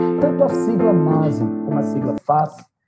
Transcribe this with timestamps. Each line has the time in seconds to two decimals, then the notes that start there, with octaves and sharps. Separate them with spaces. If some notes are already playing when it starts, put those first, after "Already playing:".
Already playing: F3 C4 F4 A4
0.18 F3 C4 F4 A4
0.49 F3 C4 F4 A4
0.79 F3 C4 F4 A4
1.10 A2 A3 D4
1.41 A2 A3 D4
1.71 A2 A3 D4
2.01 A3 D4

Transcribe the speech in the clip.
Tanto a sigla nazi como a sigla face